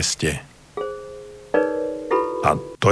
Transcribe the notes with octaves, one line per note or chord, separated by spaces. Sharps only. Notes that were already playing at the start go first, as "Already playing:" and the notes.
G#4 C5
D#4 G#4 A#4 B4 C#5 D5
E4 F4 G4 A4 B4 B5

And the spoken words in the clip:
ste. A to